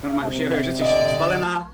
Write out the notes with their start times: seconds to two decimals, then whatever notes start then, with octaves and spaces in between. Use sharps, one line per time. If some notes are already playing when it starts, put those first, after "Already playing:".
0.22 C3
0.81 D3 D5 D#5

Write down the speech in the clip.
normálně už je, jo, že jsi zbalená,